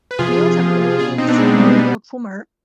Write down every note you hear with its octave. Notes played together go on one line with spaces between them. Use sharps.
B4
C3 F3 F4 G#4
C3 F3
B2 F4 G#4
C4 D#4
B3 D4
B2 G#3 C4
G3 B3
B2 G3 B3